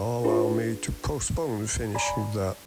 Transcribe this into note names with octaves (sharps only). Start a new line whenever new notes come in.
D4 F4 G#4 B4
D5 G#5 A#5 B5